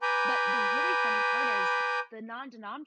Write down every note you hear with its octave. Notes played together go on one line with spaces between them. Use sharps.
B4 G#5 A#5 B5 D6 G6